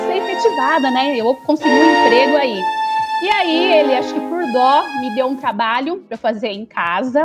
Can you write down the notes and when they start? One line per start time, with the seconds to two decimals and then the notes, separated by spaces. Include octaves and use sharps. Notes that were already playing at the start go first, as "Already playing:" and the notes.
Already playing: A3 C4 F4
0.20 A#5
1.62 D4 F4 A4 A#5
2.56 A5
3.51 C4 D#4 G#4
4.45 G#5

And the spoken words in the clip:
ser efetivada, né? Eu consigo um emprego aí. E aí ele, acho que por dó, me deu um trabalho para fazer em casa,